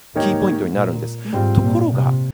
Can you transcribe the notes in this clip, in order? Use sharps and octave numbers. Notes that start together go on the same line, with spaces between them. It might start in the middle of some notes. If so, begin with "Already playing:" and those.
G#2 D#3 A#3 D#4 G4 C#5
G#2
A#2
G#2 G3 C4 F4
A#2
C3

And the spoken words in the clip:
キーポイントになるんです。うんうん、ところが